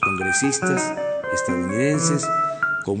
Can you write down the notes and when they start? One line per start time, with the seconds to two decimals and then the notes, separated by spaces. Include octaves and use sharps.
0.03 D#6
0.21 G5
0.44 G#4
0.62 F#3
0.77 D#4
0.97 D5
1.24 C5
1.49 C4
1.69 C#5
1.94 E3
2.23 E5
2.63 F6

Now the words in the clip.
congresistas estadounidenses con